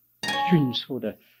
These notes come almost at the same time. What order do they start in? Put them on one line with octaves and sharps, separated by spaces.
A#5 G#5 C#5